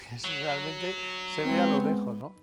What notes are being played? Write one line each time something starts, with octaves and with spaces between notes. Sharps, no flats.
F#3
G#3 B3 C4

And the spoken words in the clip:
realmente se ve a lo lejos, ¿no?